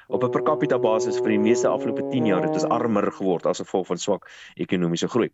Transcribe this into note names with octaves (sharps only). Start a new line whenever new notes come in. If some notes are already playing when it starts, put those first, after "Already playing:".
B2
C#3
D#3